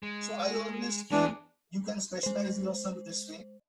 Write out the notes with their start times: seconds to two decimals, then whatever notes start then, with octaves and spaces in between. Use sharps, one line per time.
0.03 G#3
1.12 E3 B3 D4 G#4
2.23 G#3 C5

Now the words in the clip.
So I always feel you can specialize yourself this way.